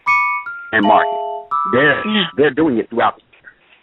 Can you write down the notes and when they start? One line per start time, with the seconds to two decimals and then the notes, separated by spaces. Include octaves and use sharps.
0.06 B5 D6 C#7 D#7
0.46 F6
0.83 G#4 E5 F5 A5 F#7
1.51 B5 D6 E6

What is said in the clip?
and market. They're Yeah. they're doing it throughout